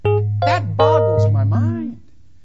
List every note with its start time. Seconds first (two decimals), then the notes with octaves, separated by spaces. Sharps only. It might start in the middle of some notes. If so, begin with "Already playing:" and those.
0.05 G#2 G#4
0.42 G#2 C5 F5
0.80 G#2 A#4 D#5
1.18 G#2
1.55 A#3